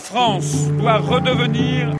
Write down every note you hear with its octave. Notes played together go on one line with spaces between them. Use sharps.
F#3
D3 G#3
D3
F2 G#4
F2
D3
D3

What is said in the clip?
France doit redevenir